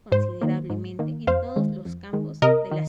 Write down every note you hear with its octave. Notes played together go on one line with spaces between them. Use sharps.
G#2 C5
D#3 A#3
G#2
D#3 A#3
F2 C5 F5
D#3 G#3
F2
D#3 G#3
C3 A#4 D#5
D#3